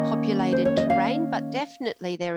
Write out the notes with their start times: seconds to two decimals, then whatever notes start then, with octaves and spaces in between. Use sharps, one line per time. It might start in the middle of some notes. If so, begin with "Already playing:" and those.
Already playing: D#3 A#3 C#4 D#5
0.52 C5
0.65 C#5
0.77 D#5
0.90 F5